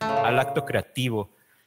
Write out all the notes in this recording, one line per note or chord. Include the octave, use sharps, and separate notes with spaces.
A3
C#3
A#2